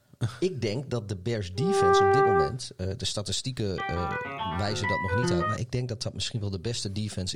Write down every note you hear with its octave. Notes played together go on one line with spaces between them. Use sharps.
G4
G4
G3
B4
C#3
A3
G3
D2
B5
B4
F3
D#5